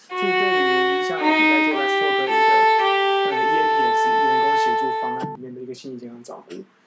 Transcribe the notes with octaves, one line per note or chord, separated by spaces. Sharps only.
F#4
D#4
G4
A4
G4
A4